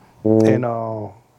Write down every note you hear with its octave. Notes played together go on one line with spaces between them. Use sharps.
A2